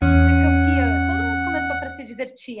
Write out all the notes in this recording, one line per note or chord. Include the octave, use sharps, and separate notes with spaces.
E2 C#4 F#5